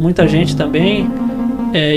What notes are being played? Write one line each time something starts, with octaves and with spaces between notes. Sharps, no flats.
G1 G2 D3 G#3
C4
C4
A#3
C4
A#3
C4
A#3
C4
A#3
C4
A#3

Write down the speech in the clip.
muita gente também é,